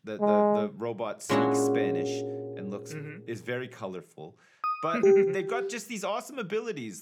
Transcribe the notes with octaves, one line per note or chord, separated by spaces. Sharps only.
G#3
A#2 G#3 C#4 D4 E4 F#4
D#6
G4